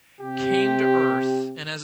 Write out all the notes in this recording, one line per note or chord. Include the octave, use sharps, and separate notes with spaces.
C3 G4